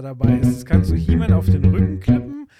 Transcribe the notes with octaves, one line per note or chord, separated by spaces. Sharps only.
A#2
B2
B2
F#2
E2
E2
F#2
F#2
F#2
F#2
B2